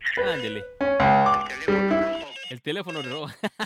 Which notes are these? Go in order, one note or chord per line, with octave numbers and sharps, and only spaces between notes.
B4
C#4
C#2
D6
G3
E4